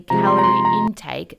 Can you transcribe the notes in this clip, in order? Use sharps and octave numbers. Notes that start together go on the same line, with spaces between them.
C3 F3 G#3 A#5
C6
A#5
C6
A#5